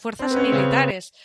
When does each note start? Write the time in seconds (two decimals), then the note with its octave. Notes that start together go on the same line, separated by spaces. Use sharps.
0.19 C4
0.31 B3
0.36 C#4
0.42 C4
0.52 C#3 C#4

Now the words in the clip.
fuerzas militares,